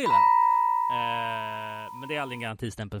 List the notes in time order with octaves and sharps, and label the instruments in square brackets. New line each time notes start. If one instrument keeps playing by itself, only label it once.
[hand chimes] A#5 B5